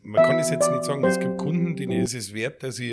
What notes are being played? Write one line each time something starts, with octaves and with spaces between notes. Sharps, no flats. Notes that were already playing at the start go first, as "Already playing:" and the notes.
E3 B3 F#4 E5
D5
F#3 C4 G4 C5
A2 F#3 C4 E4 G4